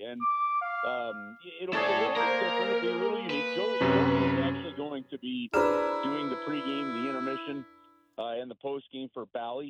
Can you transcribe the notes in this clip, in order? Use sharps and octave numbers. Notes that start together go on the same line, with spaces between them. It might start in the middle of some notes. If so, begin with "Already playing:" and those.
D6
F5
E4 G#4 A4 C#5 D5
A#3 A#4 C5
B4
F#2 C3 C#4
D4 E4 G#4 B4 C5 A#5